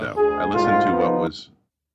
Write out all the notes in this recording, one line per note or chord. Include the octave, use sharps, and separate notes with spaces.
D2 G#4
C2 G#2 A3 F4
F3 B3 D#4 F4